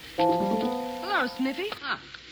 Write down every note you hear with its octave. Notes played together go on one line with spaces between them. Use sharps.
E3 C5 F5 A5
F3
G3
A3
B3